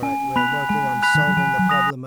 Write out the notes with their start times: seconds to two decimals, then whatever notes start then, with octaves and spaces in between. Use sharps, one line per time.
0.02 C#4 G#5
0.36 B3 B5 F#6 B6 F7
0.69 G#3 G#5
1.03 B5 F#6 B6 F7
1.15 D#3
1.27 F#3
1.37 F3 G#5
1.59 F#3
1.69 D#6 A#6 F7